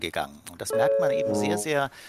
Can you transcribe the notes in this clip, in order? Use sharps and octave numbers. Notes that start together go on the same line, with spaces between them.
A4 C#5
G#2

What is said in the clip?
gegangen. Und das merkt man eben sehr, sehr